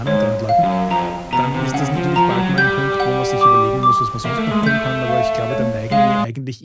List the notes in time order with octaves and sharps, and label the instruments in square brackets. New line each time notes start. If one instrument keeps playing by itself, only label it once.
[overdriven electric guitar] G#2 [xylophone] C#5
[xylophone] F5
[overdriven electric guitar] F#2
[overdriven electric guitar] F2 [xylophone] A#5
[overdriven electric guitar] B2 [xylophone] A#5
[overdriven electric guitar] C3
[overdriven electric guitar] C#3 [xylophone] F#5
[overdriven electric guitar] F3
[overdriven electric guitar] F3 [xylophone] A#5
[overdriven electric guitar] G3
F#3
[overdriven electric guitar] G3 [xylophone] G6
[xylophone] F#5
D6
D6
[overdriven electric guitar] A#3 [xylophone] E5
[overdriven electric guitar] A3
G#3
[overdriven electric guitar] A3 [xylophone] G6
[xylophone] F5
C#5
[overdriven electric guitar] G#3 [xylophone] F5